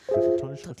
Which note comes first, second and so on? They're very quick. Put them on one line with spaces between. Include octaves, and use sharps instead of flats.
C5 G#4 E5 F4